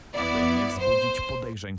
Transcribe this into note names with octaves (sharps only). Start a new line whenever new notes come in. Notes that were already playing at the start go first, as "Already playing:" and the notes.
B3 E4 D5
C5